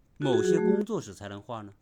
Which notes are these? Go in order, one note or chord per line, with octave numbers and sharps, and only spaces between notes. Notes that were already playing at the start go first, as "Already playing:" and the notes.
F4 F#4
F#4 G#4
F#3
F#4 G#4
A3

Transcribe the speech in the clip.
某些工作室才能画呢？